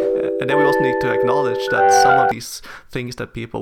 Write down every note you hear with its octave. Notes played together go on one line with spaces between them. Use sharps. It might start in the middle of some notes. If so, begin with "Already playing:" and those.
Already playing: E4 G4 B4 D5
E4 G4 B4 D5 A5 A6
G4 B4 D5
F#6
G4 B4 D5 G5 G6
F#5 F#6
F5 F6